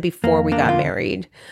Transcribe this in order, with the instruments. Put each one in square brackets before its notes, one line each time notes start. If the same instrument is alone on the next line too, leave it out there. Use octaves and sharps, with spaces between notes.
[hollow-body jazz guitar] F2 A#3
A#3 D4
D3 F4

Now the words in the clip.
before we got married.